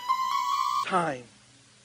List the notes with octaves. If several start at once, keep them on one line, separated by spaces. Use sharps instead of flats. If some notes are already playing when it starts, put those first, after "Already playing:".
Already playing: B5
C6
C#6
D6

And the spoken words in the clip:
Time.